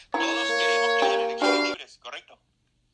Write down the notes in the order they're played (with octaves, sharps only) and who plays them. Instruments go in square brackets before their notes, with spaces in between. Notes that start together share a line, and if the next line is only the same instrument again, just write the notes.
[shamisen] E4 A#5 [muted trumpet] C#5
[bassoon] A#3
[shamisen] G4
[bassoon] D4 [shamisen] F#4 G4 B4 [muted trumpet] F5